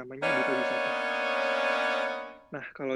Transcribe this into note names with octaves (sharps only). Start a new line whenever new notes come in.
A#3 B3 C#4 D4 C#5 D#5